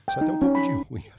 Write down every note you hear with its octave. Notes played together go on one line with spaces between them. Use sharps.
G5
D#4
C#4
B5